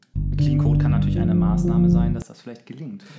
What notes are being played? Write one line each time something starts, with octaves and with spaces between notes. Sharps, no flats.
G1
D3
G1
G2
F3
G1
F3
G1